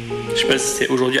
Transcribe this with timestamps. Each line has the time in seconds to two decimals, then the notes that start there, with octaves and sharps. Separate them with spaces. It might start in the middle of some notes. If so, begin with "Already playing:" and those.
Already playing: A#2
0.10 G#4
0.19 G#3
0.27 A#4
0.43 C4 G#4
0.60 G#4
0.68 G#3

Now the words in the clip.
Je sais pas si c'est aujourd'hui.